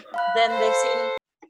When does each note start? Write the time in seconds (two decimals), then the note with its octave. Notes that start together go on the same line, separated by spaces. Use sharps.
0.14 F5 B5 F#6
0.49 A4 C5